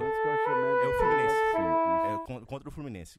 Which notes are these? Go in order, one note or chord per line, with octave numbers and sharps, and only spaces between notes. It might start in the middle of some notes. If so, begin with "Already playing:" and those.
Already playing: A4
B4
A4
E4